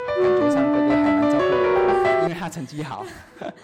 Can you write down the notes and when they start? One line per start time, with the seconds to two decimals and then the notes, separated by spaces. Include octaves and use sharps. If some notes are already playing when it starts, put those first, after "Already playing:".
Already playing: B4
0.08 D5
0.17 F#4
0.25 D5
0.41 D4 D5
0.53 C#4 E5
0.64 D4
0.74 D5
0.90 E5
1.06 E5
1.22 D5
1.39 F#4 C#5
1.52 B4
1.64 A#4
1.76 G4
1.88 G4
2.05 E5